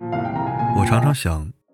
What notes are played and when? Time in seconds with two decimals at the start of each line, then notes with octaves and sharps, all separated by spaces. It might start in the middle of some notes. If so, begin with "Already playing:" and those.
Already playing: A#2 F3
0.12 C2 F5
0.25 G5
0.36 C2 A#5
0.47 G#5
0.59 A#2 G#5
0.70 G#5
0.81 F3 G5
0.93 D#5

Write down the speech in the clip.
我常常想，